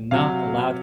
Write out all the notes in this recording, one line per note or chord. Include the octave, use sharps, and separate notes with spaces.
C3 F#3 F5